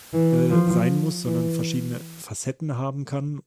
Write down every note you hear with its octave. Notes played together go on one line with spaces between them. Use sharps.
E3
F3
E3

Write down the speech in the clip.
äh, sein muss, sondern verschiedene Facetten haben kann.